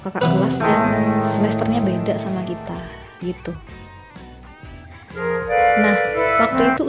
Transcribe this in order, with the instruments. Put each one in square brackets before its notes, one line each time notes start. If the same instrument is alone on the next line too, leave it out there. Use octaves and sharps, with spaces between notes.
[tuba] C3 [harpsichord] E3 B3 B4
[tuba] A2 [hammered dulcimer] D#3 G#3 A3
[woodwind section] F3 G#4 A#4
A4 B4 D5 F5
E4 A4 B4 E5
D3 E3 F3 A3 A#3 C4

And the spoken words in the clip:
kakak kelas yang semesternya beda sama kita gitu. Nah waktu itu